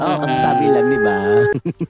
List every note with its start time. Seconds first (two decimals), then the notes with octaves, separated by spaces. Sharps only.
0.18 G5
0.62 G#4
1.26 G#4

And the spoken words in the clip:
Kasi Mm-mm. sabi lang, di ba?